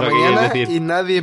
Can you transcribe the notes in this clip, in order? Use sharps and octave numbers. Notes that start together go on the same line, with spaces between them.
C6
C#6
F#5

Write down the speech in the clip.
mañana decir. y nadie